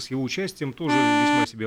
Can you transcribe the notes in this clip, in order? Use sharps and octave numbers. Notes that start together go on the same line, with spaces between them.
D4